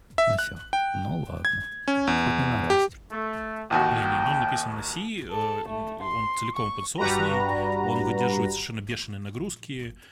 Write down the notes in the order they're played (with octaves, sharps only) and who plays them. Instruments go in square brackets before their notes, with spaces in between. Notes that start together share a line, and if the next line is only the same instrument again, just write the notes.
[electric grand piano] E5
F#6
G5
G#6
C#4
E2
G4
[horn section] A3
[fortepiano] A1 D#2 F#4 [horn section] G5
[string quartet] A4
A3
C6
C#6
[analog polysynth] G2 G3 F#4 B4 A#5